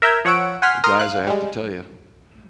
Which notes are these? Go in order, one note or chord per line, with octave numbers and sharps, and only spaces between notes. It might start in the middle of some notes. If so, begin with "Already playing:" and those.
A#4 E5 A#5 G6 G#6
F3 C#5 F#5 E6 D7
F#5 G#5 C6 F6 B6
A#4 A#5 C6 D#6 F6
F5 F#6
G3 G#3